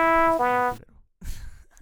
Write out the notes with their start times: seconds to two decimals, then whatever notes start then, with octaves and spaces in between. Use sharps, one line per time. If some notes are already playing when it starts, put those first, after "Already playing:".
Already playing: E4
0.39 B3